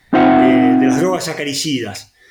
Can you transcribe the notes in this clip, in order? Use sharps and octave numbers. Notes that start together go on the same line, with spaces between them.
C4 D#4 F4 C5 E5 F#5